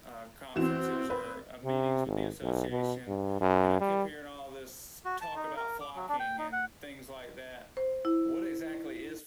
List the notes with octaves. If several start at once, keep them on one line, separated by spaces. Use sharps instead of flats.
E3 C4 F#4 E7
B4
C3
G#1
B1
B2
G2
F#2
G3
F#4
A5
D#4
A#4
D6
F#3
D4
G5
D#4
F#5
C5
E4